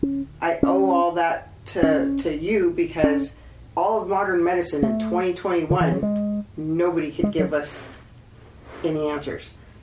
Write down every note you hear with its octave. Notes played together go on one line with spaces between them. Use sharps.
C#4
C#4
C#4
C#4
A3
D3
E3
F#3
G#3
G#3
F#3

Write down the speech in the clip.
I owe all that to to you because all of modern medicine in 2021, nobody could give us any answers.